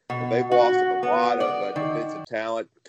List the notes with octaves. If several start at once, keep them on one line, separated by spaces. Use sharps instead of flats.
B2
F#4
B3
D5
D#3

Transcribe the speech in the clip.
but they've lost a lot of uh, defensive talent.